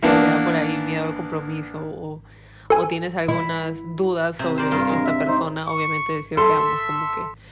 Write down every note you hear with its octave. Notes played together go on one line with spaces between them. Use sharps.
E3 A#3 B3 D4
A4 G#5
E4
C3
A#4 C5 D5
G2 F4 C6
G#3
E5
D#4 C5
C#6
A4 E5 C6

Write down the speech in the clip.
si te da por ahí miedo al compromiso o o tienes algunas dudas sobre esta persona, obviamente decir te amo es como que